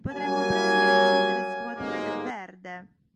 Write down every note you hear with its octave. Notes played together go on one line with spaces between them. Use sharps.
F#3 G3 A#3 C#4 G#5
G1 G#2 F#3 G#3 A#3